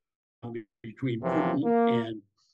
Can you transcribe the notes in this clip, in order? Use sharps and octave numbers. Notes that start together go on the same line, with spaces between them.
F#2 C3 E3 F3
A#3